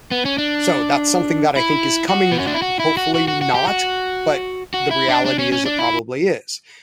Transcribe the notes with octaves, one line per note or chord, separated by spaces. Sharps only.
B3
C#4
D4
E4
F#4
B3
C#4
D4
E4
F#4
E4
F#4
F#4
F#4
F#4
G4
F#4
F#4
E4
D4
D4
C#4
C#4
D4
E4